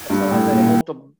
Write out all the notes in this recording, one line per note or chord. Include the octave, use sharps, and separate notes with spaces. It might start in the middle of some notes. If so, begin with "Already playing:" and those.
G2
A2
A#2